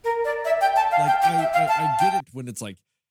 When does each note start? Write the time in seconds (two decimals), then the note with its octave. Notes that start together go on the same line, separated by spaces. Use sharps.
0.04 A#4
0.25 D5
0.45 E5
0.61 G5
0.76 A5
0.91 F5
1.07 G5
1.22 G5
1.38 E5
1.53 F5
1.68 A5
1.99 G5